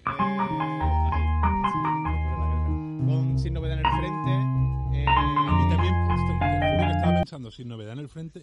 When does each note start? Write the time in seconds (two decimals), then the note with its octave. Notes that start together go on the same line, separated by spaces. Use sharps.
0.07 D6
0.19 G3 G#5 C6
0.39 A#5 D6
0.50 D#3
0.60 G#5 C6
0.81 D#2 G5 A#5
1.12 D#2 G#5 C6
1.43 G3 A#5 D6
1.64 G#5 C6
1.74 D#3
1.85 A#5 D6
2.05 D#2 G#5 C6
2.36 D#2
2.68 D#3
2.99 C3
3.30 C2
3.61 C2
3.85 A#5
3.92 D#3 G#5 C6
4.24 C3
4.55 C2
4.85 C2
5.07 A#5
5.17 D3 G#5 C6
5.36 C6
5.48 F2 A#5 D6
5.79 F3 G#5 C6
6.10 F1 G#5 C6
6.41 D3 F5 G#5
6.62 D#5 G5
6.72 F2
6.79 G5
6.82 F5 G#5
7.03 F3 D#5 G5